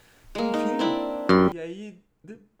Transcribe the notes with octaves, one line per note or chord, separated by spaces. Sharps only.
G#3 A#3
D#4
C4 D4 E4
F#2 G3 C6